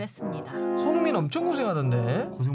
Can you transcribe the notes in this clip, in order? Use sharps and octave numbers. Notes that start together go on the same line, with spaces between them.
G2 B2 D#3
C3 G#3 C4 F4
A2 C3 F3 C4 C#4 F4
G#1 C#2 F#3